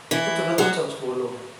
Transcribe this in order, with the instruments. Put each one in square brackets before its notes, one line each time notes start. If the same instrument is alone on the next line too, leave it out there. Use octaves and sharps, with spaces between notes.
[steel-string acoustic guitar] E3 E4
F#3 F#4